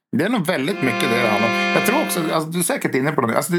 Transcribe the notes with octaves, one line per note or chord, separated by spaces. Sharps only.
G3 F4 C5